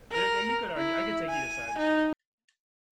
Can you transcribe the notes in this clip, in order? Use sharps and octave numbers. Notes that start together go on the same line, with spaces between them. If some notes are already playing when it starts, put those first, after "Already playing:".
A#4
E4
G#5
D#4